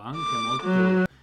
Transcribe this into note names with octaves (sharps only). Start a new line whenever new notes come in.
D6
F#3